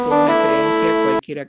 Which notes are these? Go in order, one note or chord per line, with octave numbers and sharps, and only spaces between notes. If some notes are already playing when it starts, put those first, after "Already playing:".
Already playing: B3
D4
A3 E4